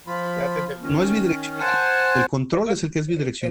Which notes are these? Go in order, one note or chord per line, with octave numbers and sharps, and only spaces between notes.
F3 F4 B5
D#3 C#4
C5 F#5 G#5 A5